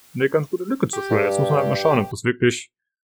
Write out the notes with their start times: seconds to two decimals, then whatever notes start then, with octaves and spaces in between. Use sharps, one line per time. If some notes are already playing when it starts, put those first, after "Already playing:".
0.93 G4
1.11 G2